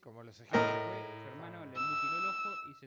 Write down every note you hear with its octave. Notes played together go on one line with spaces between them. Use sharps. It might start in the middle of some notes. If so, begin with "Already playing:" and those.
A2 A#4 D#5
E6